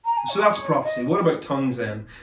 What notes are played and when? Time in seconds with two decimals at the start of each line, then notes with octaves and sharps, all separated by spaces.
0.04 A#5
0.17 G#5
0.30 C#5
0.83 D#5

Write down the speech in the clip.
So that's prophecy. What about tongues then?